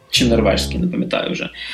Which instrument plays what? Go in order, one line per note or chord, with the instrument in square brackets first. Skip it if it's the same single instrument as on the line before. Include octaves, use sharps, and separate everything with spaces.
[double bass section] C#2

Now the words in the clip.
Чи норвежський, не пам'ятаю вже.